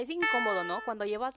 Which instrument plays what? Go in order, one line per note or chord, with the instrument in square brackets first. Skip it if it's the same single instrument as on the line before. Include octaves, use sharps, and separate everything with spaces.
[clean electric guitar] A4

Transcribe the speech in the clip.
es incómodo, ¿no? Cuando llevas